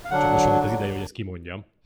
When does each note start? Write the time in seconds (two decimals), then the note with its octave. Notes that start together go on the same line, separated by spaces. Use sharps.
0.05 F5
0.10 D3 F#3 D4 F#5